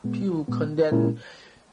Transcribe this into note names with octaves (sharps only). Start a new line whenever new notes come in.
A#2 G#3 B3
A#2 G#3 B3
A#2 G#3 C#4 E4 A#4